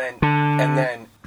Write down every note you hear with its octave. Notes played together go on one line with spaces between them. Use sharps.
D3